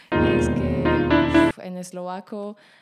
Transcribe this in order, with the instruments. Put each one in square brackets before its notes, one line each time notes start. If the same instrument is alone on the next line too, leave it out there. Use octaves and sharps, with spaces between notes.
[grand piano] E1 D#2 D#3 G#3 C4 [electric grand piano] D#4 F4
[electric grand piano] D#4 F4
D4 E4
D4 E4